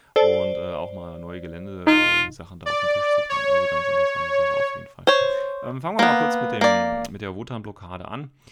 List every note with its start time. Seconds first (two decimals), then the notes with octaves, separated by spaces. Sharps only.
0.16 A4 C5 D5
1.87 D#4 F4
2.66 D5
3.29 C#5
5.07 C5 C#5
5.99 A#3 B3
6.61 A#3 D5